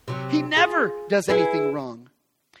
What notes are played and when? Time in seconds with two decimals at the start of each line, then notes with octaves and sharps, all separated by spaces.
0.08 C3 F#3
0.57 F4 G#4
1.28 E4 G#4 B4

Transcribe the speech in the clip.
He never does anything wrong.